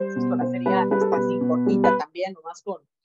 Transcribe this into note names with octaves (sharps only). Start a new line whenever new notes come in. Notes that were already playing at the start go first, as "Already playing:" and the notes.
Already playing: G3 C5
B2
B2 C5
G3 B4
G3 B4
A4
B2 B4
B2
G3
B4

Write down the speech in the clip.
insisto, la Serie está así cortita también, nomás con